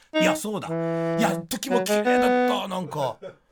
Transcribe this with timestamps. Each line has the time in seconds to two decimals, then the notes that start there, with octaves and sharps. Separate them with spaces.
0.15 D#4
0.67 E3
1.70 F#3
1.88 G#3
2.06 B3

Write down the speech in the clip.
いや、そうだ。いや、時も綺麗だった、なんか。